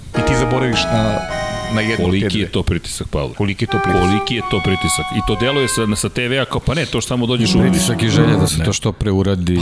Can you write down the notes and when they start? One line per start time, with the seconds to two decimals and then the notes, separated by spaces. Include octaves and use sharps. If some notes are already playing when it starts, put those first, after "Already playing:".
0.14 A#3 D#4 F4 G#4 A#4 D#5 G#5
0.73 F2 E5 F#5 G#5
1.29 A1 D#5 G5 C6 A#6
3.68 G4 G5
4.40 F#5 C#6
5.33 C5
7.40 C#3 E3 F#3
8.10 E2 D3 D#3 C#4